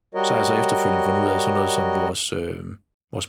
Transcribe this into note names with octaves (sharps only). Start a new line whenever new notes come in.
G3 F#4 A#4 C#5 D#5